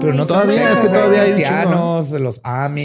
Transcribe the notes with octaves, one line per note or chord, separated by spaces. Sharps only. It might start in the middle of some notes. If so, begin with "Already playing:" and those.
Already playing: C3 F3
D#5
B2 F#3 C#5
B4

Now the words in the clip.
Pero no todavía, sectas, es que todavía hay un cristianos, los Amish.